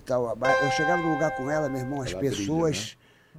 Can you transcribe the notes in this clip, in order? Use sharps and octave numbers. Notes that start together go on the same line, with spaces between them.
C5 G5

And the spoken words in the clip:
tal. babá. Eu chegava no lugar com ela, meu irmão, as Ela brilha, pessoas.